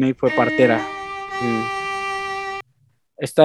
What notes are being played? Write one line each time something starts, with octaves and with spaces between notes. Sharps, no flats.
D#4
G4
G4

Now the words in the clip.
May fue partera. Mm. Está